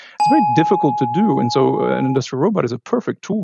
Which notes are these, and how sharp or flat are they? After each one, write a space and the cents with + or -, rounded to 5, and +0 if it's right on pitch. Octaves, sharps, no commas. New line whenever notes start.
G#5 +15